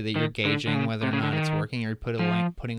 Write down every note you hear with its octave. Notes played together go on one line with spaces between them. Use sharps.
D#3
D3
D3
C#3
C3
C#3
D3
D#3
F3